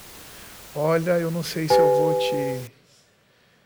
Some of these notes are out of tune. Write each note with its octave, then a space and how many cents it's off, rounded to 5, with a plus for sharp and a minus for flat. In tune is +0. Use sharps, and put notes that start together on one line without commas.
G4 +0 B4 +25 G#5 +10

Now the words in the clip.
Olha, eu não sei se eu vou te